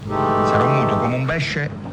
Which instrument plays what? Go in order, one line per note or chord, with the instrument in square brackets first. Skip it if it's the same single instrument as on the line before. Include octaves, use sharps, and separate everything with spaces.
[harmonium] E3 G#3 A3 D#4 G4 A4